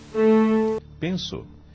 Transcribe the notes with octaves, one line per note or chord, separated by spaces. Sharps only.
A3